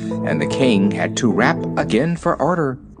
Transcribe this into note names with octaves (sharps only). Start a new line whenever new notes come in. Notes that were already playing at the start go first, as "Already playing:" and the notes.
Already playing: A2 F3 A3 E4
B4
A4
B4
A2 F3 A3 E4 A4
E3 B3 E4 G4
A4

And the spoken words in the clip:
and the king had to rap again for order.